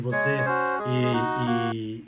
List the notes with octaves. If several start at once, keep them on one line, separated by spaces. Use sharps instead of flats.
G#3 C#5
C#5
C#4 F#4 C5
G#3 G#4
G#4
D#4 F#4
A#3 F#4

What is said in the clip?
você e,